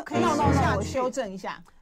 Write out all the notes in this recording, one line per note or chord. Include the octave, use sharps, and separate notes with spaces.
A#2 G3 A#3 F4
F2 C3 D#3 G#3